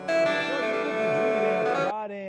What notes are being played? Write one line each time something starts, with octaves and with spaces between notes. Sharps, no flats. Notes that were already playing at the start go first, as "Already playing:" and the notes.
Already playing: F#2 D3 F#3
E4
G2 E3 G3 D4
A3
G3
A3
G2 D3 F#3
F#2 E3 G3 B3
C#4